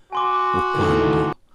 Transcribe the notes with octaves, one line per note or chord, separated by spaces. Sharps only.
F#4 G#5 C6 D6
C#2 A2 D#3 A3